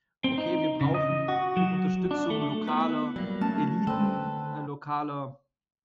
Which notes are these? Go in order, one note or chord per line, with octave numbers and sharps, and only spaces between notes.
C4
D#4
C#3
D#5
F#4
F#3
D4
A3
B3 E4 B4
F#3 G3 A#3
A3 C#4 A5
D3 C4 A4 B4